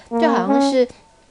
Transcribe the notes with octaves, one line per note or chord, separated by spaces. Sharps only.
A#3
C#4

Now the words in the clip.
就好像是